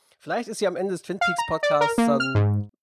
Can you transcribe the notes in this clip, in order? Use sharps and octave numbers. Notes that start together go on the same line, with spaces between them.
F5
A#5
D5
A#4
A#3
F6
G#2